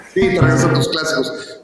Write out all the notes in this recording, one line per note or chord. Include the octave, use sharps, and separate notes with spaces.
A#3
C3
A#3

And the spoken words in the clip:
Sí, te regresas a tus clásicos.